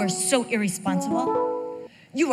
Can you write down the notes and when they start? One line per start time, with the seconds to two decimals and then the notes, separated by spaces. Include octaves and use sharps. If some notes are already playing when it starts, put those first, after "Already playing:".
Already playing: F#4
0.87 C#4
1.11 E4
1.27 A4
1.35 B4